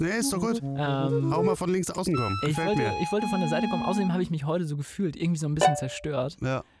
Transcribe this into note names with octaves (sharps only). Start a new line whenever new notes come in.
C#4
F3
A#3
C#3
D3
D#3
A#4
E4
A4
E6
G#5
A#3 G#5
D5 E5 F#5